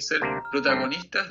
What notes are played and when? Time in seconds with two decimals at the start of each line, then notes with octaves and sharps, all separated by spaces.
0.22 D2 C3 G3 A#3 D4 A#5
0.45 F6
0.68 G2 D3 A3 C4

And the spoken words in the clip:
ser protagonistas